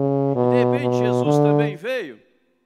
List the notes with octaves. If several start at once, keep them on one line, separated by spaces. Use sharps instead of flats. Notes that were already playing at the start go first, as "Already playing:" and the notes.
Already playing: C#3
B2
B2
D3